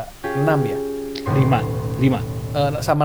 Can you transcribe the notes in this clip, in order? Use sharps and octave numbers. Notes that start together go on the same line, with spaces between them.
C#4 F4 G4 G#4
D#1 B1 A2 C6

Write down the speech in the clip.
6 ya. Lima. Lima. Eh, sama